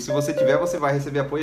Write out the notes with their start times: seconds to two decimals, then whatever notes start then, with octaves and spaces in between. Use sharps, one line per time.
0.10 D5
0.37 C5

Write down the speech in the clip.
Se você tiver, você vai receber apoio.